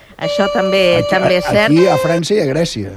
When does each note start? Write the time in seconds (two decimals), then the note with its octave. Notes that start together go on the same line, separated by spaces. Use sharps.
0.22 D5
1.76 C5